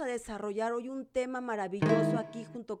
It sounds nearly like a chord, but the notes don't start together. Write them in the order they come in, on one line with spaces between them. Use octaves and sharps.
D#3 G#3 E4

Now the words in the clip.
a desarrollar hoy un tema maravilloso aquí junto